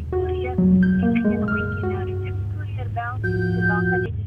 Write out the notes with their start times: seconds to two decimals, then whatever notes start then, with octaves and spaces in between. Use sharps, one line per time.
0.13 F#4
0.58 F#3
0.83 G6
1.03 A#3
1.25 G#3
1.48 F6
1.83 F#4
3.24 F3 F#4 G6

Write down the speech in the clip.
die koerier en geen hondjie nou nie. Ek koerier bel, so lag hy net